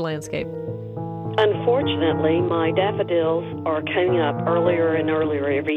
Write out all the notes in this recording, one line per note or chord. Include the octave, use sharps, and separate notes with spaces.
G#2 A#4
A#4
E3 B4
A#4
A2 B4
E3
A2
E3
G2 A#4
E3 A#4
A2
A4
E3
G4
A2 A4
B4
E3 A#4
A4
G2
D#3
A#2 B4
F3
A4
G#2 B4
D#3
G2 A#4
D#3